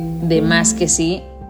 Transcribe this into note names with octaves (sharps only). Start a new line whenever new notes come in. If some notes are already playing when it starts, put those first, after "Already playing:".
Already playing: E3
A3